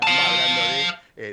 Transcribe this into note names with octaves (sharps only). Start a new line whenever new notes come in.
F5 A5